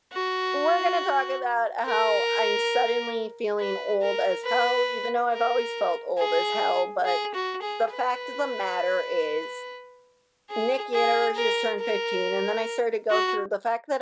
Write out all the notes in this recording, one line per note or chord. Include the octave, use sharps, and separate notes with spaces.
F#4
A#4
B4
A#4
B4
A#4
G#4
G#4
F#4
G#4
B4
G#4
G#4
A#4
A#4
F#4